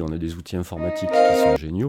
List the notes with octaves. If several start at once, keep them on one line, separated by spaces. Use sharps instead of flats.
D#4
C4 D#4 A#4 C5 F5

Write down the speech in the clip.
On a des outils informatiques qui sont géniaux.